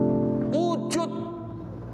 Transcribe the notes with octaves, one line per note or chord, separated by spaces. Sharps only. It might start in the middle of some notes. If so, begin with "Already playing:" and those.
Already playing: C3 F3 A3 D4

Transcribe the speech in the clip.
Wujud.